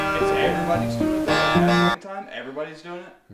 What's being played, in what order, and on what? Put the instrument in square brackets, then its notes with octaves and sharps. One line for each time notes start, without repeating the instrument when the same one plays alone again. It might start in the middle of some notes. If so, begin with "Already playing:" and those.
Already playing: [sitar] D#3 G3
[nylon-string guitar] G4
F3
A#2
D#4
[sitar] A#2 D#3 [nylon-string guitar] D#4
[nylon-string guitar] F3
[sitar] A#2